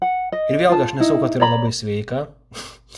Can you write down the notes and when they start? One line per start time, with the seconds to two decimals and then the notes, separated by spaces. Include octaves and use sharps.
0.02 F#5
0.32 D#5
0.69 F4 A5
1.00 D#4 E4
1.40 C#5 D5 A#5 B5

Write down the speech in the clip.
Ir vėlgi aš nesau, kad tai yra labai sveika,